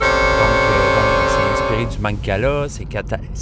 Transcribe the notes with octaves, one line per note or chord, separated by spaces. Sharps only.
C3 C#4 A4 D5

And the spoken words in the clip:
Donc, bon, c'est inspiré du Mancala, c'est Cata